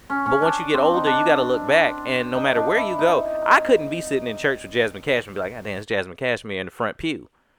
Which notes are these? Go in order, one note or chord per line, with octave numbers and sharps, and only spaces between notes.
C#4
C#4
D4
C4
D#4
D4
D#4
D4
E4
D#4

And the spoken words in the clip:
But once you get older, you got to look back, and no matter where you go, I couldn't be sitting in church with Jazmine Cashmere and be like, "God damn, it's Jazmine Cashmere in the front pew."